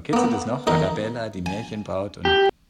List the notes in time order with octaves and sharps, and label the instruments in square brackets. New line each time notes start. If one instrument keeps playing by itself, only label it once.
[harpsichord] A#3 B3
E2 D#3 D#4
G#5
[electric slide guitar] G4